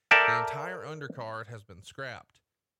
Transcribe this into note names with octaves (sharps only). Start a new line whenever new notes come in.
A4 A#4 D5 E5 G5 A5